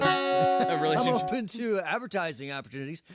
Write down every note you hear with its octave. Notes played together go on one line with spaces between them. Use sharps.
C#4 F#4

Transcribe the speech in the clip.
Uh, A I'm open to advertising opportunities.